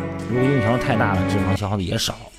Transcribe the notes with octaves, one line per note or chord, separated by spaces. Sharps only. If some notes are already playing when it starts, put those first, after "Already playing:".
Already playing: F#2 C#3 E3
D4 F#4
G2 D3 F#3 C#4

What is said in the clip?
如果运动强度太大了，脂肪消耗的也少